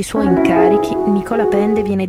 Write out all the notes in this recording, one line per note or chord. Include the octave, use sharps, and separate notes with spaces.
C#4
F#4
E4
G#4
E4
F#4
G#4
F#4
G#4